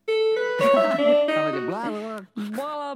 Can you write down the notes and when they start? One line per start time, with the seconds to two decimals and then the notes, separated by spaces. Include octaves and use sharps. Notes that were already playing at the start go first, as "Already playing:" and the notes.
0.08 A4
0.36 B4
0.60 C#5
0.76 E5
0.98 D4
1.28 D#4
1.53 F#4